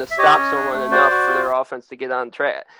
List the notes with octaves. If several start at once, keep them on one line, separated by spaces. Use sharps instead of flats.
E5
G4 C#5 D#5
C#4
D4
A3
F#4 C5 D5
F#4
F4